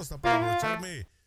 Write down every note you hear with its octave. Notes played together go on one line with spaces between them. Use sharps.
A#3 F4
E4
F4
A3